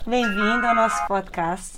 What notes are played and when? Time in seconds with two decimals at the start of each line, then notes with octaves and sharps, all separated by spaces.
0.22 F6 G#6 A#6 E7 F7
0.40 C6 D#6 F#6 C#7
0.67 D#6 E6 G6 C7 D#7
0.92 F5 G#5 C6 D6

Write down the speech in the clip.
Bem-vindo ao nosso podcast.